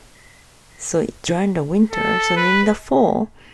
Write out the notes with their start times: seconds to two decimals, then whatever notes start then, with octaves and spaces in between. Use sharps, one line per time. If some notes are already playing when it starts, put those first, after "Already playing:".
1.92 A4
2.36 B4